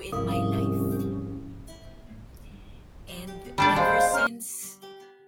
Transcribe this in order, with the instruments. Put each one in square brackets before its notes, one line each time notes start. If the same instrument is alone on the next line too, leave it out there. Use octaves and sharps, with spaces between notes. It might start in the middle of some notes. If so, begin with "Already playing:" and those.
[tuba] C2 [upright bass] G#2 F3 [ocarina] C#4 [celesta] A#4 F5 D#6
[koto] G3 D4 D5
[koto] G#3 [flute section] C5 F5
[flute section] C#4 A#5 F6